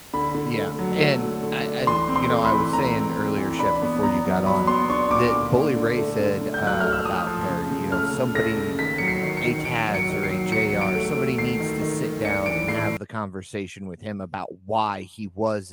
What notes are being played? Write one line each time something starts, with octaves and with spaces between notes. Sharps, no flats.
D3 B5
D3
A3
F#3
A3
D3
D3
D4
E3 C6
C4
C6
A3
B5
E3
C4 A#5
C4
C4
E3
D4 B5
B3
B3 A#5
F#3
F#3 B5
B3 C6
D4 C#6
A#2 D6
D3
D3
D3
A3
D3
D3
G6
F#3 F#6
A3 F6
E6
F3 D#6
F3
C#3
C#3
A3 F6
C#3
A3 A#6
C#3
D#3 B6
F#3 C#7
C7
D#3
C#7
D#3
D#3 D7
F#3
C#7
D#3
C7
F#3
D#3 C#7
F#3
D7
A3
A3
D#3 C7
D#3
D#3
D#3
D4 C#7
E3 D7
A2 C7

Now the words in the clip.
Yeah, and I, I, you know, I was saying earlier, Shep, before you got on, that Bully Ray said uh, about Perry. You know, somebody, a Taz or a Jr. Somebody needs to sit down and have the conversation with him about why he was